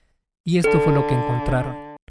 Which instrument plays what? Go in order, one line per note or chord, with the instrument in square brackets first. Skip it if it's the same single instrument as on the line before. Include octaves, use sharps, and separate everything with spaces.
[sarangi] D3 [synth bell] A4